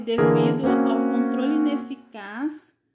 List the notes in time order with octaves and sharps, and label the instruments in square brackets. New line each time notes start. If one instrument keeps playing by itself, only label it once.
[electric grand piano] D3 E3 A#3 G#4 A#4
A#3 C4 C#4 F#4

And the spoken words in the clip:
devido ao controle ineficaz